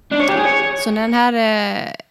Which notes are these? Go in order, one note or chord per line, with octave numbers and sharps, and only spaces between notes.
D4
C#5
G4
G#4
C#5